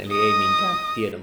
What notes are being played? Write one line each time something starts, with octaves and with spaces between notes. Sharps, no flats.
D#5 D#6